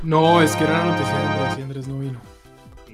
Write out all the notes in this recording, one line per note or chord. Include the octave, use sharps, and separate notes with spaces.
G#2 F3 D#4 G5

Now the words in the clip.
No, es que era la noticia de Andrés y Andrés no vino.